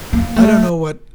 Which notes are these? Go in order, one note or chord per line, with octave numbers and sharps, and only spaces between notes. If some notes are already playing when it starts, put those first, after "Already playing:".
A#3
A3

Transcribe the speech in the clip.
I don't know what.